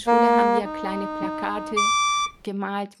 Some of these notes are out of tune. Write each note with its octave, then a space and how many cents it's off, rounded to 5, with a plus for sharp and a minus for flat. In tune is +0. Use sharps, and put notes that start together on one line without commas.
A#3 +25
D#4 -15
D6 -10